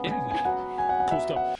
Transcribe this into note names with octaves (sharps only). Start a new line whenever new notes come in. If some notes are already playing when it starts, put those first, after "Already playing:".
Already playing: C#3 G#3 B3
G#5
G#5
F#3 B3 F#4 B4 F#5
G#5
F#5
F#5
E5
F#5